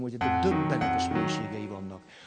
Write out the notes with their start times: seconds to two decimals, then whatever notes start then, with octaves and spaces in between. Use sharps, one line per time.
0.21 F2 F#5
0.51 D#3 F#3
0.81 F2 F#5
1.11 D#3 F#3